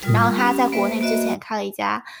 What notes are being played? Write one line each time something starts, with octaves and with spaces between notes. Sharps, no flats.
G3 F4 A#4 D#6
C#4 G4
A#3 B4 C5 E5
A#3 B3 F#4 D#5 E5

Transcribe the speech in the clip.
然后他在国内之前开了一家